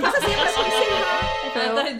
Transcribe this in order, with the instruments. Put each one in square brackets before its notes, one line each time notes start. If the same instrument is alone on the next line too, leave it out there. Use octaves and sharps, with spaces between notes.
[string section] A4 C5 C#5 D#5 E5